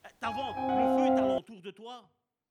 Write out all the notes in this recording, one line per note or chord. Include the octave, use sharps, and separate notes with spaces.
G#5
G#5
C4 G5
F#5
F5
F5
E5